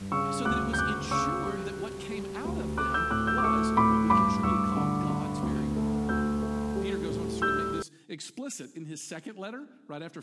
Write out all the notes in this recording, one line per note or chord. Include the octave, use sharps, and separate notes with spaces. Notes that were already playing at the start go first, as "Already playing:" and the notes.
Already playing: G2
C#3 C#6 E6
D2 D6 F#6
G6
D2 D6 F#6
C#3 C#6 E6
G3
G3
G3
D2
A3 D6 F#6
E6 G6
A2 D6 F#6
E6 G6
D6
A3 C#6 E6
A2 B5 D6
G2 B5 D6
G2 C#6 E6
D3
D3
D2
A3
D2 E6 G6
A3
G3
A2
G3 E6 G6